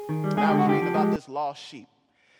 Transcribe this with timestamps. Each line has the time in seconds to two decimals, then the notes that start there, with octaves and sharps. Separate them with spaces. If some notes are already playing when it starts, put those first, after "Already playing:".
Already playing: G#4
0.09 D#3
0.24 G3
0.37 G#3 G#4
0.48 D3 G4
0.58 F#4
0.67 D3 G4
0.81 F3
0.95 G#3